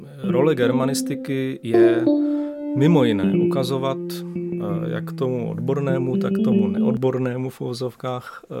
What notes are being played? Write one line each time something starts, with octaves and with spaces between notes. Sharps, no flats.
G3
F3
C4
B3
C4
F4
E4
D4
G3
F3
F3
F3
E3
F3
G3
G3
A3
G3
A3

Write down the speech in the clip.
role germanistiky je mimo jiné ukazovat jak tomu odbornému, tak tomu neodbornému v uvozovkách